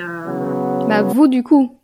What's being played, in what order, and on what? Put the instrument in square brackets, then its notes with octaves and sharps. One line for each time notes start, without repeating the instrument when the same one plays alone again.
[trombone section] C#3 F#3 B3